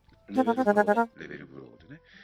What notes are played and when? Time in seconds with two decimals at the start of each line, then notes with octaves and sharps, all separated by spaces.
0.35 C4
0.46 A#3
0.56 C4
0.65 G#3
0.76 G#3
0.87 G#3
0.96 A#3